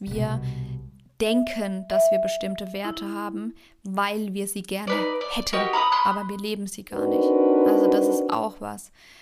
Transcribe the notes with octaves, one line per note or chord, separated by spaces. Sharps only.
C2 B2
E5
E5
E4
D#4 B4 D5
D5
F#4 G4 A#4 D#5
A#5 B5 D6 D#6
B5 C6 D#6 F#6
C4 D4 D#4 F#4 A#4 B4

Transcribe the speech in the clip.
wir denken, dass wir bestimmte Werte haben, weil wir sie gerne hätten, aber wir leben sie gar nicht. Also das ist auch was.